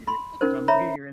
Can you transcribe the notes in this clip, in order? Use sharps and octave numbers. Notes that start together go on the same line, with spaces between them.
B5 C6
C#4 D#4 A#4 C5
C#5 E5 A#5 B5